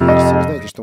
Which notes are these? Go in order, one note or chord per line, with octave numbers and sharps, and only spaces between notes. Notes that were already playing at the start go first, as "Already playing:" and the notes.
Already playing: F2 C3 F3
D#5